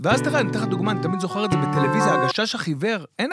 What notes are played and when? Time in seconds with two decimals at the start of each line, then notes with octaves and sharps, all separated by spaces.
0.11 B2 D3 B4
0.36 B4
0.58 G4
0.83 G4
1.05 F#4
1.29 F#4
1.52 D3 F#3 A4
1.76 C5
1.99 F#4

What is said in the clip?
ואז תראה, אני אתן לך דוגמה, אני תמיד זוכר את זה בטלוויזיה, הגשש החיוור, אין